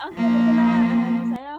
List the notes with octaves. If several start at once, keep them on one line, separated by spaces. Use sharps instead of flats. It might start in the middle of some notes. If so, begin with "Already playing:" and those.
F3 A#3